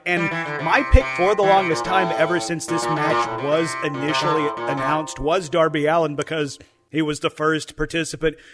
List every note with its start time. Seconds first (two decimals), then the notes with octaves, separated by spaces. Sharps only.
0.17 G3
0.31 E3
0.46 D3
0.59 C3
1.00 C3
1.43 E3
1.57 C3
1.71 A#2
1.85 A2
2.68 A#2
2.82 A#2
2.96 D3
3.10 A#2
3.24 A2
3.38 C3
3.52 C3
3.94 A#2
4.08 C3
4.22 D3
4.35 A2
4.57 A#2
4.77 C3